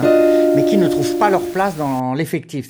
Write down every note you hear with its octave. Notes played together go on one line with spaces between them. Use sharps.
D4 F4 F#4 D#5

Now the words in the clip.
mais qui ne trouvent pas leur place dans l'effectif.